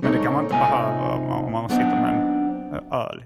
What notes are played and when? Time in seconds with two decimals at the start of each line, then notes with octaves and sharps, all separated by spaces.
0.02 A#2 C#3 C4 D#4 A4 C#5
0.51 C3 D#4 F4 G#5
1.69 F#3 B3 C4 D4 D#4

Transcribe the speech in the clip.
Men det kan man inte behöva om om man sitter med en eh, öl.